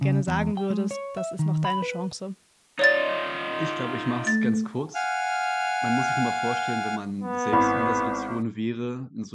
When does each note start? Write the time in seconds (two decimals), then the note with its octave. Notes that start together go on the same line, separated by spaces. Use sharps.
0.01 C#3
0.27 E2
0.57 G5
0.70 G#3
0.91 C#5
1.17 E5
1.39 D#3
1.65 B5
1.82 B4
2.79 D#4 F4 C#5 D5 A6
4.27 A3 A6
4.95 F5 F#5 G#5 F6
7.21 B3
7.53 G#1 E4 B5